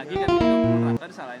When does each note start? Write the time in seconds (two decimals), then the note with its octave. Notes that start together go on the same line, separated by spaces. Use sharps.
0.16 G4
0.28 F4
0.41 A#3 E4
0.64 A#2